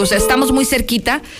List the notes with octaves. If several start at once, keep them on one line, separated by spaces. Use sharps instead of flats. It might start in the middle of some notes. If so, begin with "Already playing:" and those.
C5
A3
A4